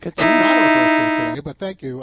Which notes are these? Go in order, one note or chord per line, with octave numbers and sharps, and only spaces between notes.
D#4 E4